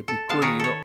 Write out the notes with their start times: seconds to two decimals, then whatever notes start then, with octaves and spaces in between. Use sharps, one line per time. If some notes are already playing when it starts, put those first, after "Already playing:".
0.08 A4
0.29 G#3 B3 F5 A5
0.42 D#3 G#4 A#4 B4 C#5
0.59 A4 C#5